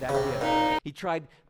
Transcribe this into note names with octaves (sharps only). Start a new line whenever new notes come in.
C#3
C3
A#2 D#4